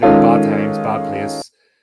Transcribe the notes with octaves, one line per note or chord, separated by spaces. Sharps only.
D#3 G#3 C#4 F4 A4